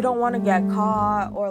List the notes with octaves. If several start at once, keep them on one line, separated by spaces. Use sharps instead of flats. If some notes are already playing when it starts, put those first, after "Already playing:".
G3 A3
G#1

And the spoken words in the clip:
don't want to get caught or